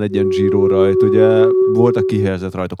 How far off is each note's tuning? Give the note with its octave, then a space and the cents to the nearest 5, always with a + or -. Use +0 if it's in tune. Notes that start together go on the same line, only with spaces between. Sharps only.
F#4 +35